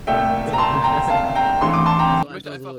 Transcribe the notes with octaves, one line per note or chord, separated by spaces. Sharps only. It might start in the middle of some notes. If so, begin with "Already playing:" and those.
C2 A#2 A3 E5 G5
A#5
A5 C6
G5 A#5
F5 A5
G5 A#5
G2 E3 A3 C6
D6
A5 C6
G5 A#5